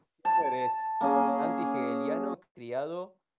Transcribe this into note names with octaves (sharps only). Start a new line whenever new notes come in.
A5
A#3 C#4 G#4